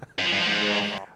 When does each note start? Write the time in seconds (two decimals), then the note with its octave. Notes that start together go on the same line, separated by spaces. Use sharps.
0.19 F#2
0.26 F3
0.32 G2
0.39 F3
0.46 G#2